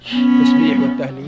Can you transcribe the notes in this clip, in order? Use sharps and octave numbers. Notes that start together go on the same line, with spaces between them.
B3 C#4